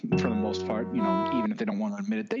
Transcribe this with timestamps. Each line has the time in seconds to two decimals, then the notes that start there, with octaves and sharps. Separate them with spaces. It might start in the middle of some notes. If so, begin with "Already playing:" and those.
0.12 F#2 E7
1.00 E4